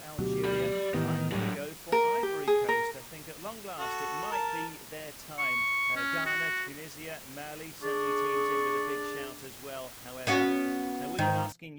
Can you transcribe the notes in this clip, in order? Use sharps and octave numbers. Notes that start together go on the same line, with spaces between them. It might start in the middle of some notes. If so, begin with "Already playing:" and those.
D2 B2 F#3 G4
D5 B5
A2 D#3 E3 B3
A2 F#3 G3 D4
A#4
G4
G#4
A#4
F#4 A4
A#4 A5
C#6
C#4
F#4
D4 G#4 C#6
B3 C#4 F#4
G#2 D#3